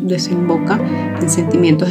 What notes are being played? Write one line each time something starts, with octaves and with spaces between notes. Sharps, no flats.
G#2 E3 G3 B3 D4
D#4
E4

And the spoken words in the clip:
desemboca en sentimientos